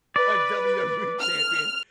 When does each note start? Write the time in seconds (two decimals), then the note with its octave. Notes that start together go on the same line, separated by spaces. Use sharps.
0.16 B4 D5
1.21 F6